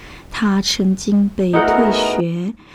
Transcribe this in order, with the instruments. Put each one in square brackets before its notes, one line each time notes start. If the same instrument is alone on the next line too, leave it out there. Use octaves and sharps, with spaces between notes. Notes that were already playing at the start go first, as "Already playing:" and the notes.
[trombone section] A3 B3 [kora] D#4 F#4 F#5 [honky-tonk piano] E4 G#4 A#4